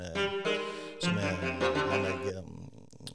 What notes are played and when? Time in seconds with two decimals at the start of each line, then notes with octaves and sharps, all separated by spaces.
0.15 G3
0.45 G#3 D#4 A#4 D5
1.03 F3
1.22 D3
1.42 C3
1.60 A#2 D4 G4 C5
1.75 D3
1.90 C3
2.04 C3